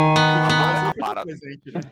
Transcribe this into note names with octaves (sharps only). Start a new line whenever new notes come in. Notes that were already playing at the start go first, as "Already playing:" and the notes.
Already playing: D#3 G#5
B3
B3